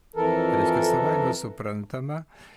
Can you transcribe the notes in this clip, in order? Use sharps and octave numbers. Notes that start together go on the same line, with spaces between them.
F2 E3 A4 A#4